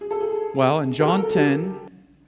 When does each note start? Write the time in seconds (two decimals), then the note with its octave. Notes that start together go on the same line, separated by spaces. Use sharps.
0.01 G#4
0.11 A4
0.20 G#4
1.00 A#4
1.08 A4
1.35 G4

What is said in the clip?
Well, in John 10,